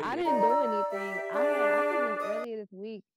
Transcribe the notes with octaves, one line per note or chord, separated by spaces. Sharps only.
D#4 F4 D5 A#5
D5 E6
G4 E5
D4 G#4 D5 D6
D#5 D#6